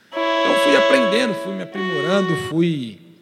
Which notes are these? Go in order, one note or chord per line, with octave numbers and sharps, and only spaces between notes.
E4 C#5
F#4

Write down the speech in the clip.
Então fui aprendendo, fui me aprimorando, fui